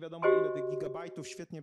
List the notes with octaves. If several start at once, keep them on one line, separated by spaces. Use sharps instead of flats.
F#4 G4 C5 D#5 G#5 C6